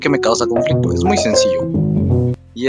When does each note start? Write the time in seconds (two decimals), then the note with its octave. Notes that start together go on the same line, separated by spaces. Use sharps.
0.07 F#4
0.41 F4
0.56 D#5
0.70 B2
0.84 F2
1.05 F#5
1.17 D#5
1.33 C5
1.60 E3
1.74 G#1
1.96 F#1
2.10 B2